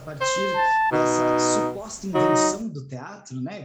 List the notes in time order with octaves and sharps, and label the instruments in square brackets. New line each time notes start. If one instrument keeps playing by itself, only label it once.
[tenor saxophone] C5
[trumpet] A5
[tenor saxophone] B2 [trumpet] D#4
[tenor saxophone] F#3 [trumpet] D#4